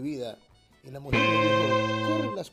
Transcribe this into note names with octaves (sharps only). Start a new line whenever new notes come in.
A2 C5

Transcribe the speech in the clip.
vida. Y la mujer le dijo, corre las